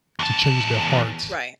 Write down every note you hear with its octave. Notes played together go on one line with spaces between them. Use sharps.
E2 A5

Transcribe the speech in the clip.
to change their hearts, Right.